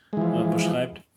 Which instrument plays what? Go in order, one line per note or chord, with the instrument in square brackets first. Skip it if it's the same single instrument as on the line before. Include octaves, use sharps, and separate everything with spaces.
[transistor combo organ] G#3
E3
F3